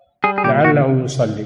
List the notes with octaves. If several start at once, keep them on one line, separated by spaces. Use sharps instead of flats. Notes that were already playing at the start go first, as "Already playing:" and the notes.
G3 G#4
G#4
A#2 G4
A#2 F#4